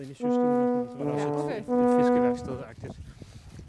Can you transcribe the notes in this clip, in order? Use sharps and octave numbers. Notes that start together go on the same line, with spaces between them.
B3
D3
B3